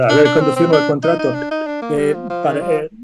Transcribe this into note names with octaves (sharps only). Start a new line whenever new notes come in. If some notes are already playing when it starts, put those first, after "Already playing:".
D4
D4
C4
C4
D4
D#4
D#4
D4
D#4
D4
A#3
G3
F3
F3
D#3
F3